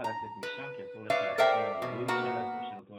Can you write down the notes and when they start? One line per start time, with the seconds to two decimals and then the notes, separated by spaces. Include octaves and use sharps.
0.04 A#5
0.43 B4
1.10 B4 C#5 D5 E5 F5
1.38 A4 A#4 C5 D5 E5 G5
1.82 B2
2.08 A#3 B3 F#4